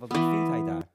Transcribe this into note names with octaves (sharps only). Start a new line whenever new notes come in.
E3 B3